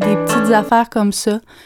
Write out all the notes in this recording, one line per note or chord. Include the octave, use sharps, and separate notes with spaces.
E3 D4
A3 C#4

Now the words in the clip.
Des petites affaires comme ça